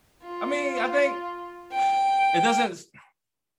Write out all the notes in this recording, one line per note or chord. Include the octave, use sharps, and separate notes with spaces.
F4
G5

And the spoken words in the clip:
I mean, I think it doesn't.